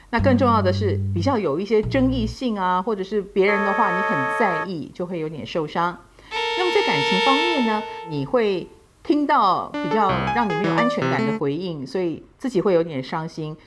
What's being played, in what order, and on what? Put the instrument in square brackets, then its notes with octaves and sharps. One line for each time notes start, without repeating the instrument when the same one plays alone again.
[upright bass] G2
A#1
[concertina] A4 C#5 D#5
[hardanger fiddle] A4 A#4
[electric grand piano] D4
A4
C2
G#5
G#4
E3
D5
C3
A3